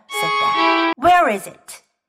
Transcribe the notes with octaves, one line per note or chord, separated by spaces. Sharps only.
G#4 C#6
E4 G4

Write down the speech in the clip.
said Dad. Where is it?